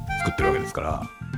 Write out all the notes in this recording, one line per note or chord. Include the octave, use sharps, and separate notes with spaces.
G5
F5
G4